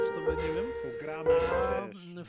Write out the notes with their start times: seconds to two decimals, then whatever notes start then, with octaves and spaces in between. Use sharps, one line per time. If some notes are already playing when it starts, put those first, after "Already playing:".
Already playing: G4 A#4
0.26 A#4
1.26 B4
1.42 B4
1.52 C5